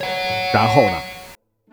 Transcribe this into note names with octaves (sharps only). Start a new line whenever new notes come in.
C#5 F#5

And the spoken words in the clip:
然后呢